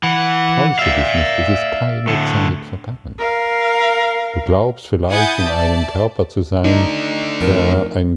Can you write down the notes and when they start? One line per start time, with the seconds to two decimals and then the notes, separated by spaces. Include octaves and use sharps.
0.03 E3 F#5
0.79 D5 E5 F5
2.07 A2 D3
3.18 A#4 F5
5.10 E4 F#5 G#5 D#6 G6 A6
5.44 D5 E5 A5
6.64 A3 D4 D#4
7.41 F2 A#4